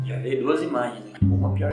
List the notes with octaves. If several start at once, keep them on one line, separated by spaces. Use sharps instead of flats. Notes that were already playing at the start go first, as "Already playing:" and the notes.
Already playing: C3
G2 G3 C#4